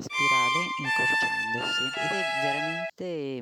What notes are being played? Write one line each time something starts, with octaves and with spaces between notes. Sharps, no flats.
C6 D6
A5
F6
E5 G#5